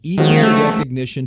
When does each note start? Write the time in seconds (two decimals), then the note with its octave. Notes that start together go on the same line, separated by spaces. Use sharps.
0.18 D#3 F3 G#3 C#4 F#4
0.43 A3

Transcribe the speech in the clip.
equal recognition